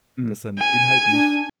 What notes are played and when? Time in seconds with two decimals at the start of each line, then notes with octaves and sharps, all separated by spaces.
0.58 G#5
1.11 D4